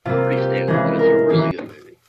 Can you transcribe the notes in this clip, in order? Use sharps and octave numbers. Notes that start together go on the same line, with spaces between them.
C3 G3 A#3 F4
G4
C#3 E3 G#3 G#4
A#4
E3 A#3